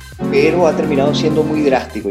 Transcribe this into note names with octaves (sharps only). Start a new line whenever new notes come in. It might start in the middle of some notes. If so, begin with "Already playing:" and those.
C#3 F#3 A3 C4 F#4
A#4
C#3 F3 A3 C4 C5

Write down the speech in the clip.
pero ha terminado siendo muy drástico.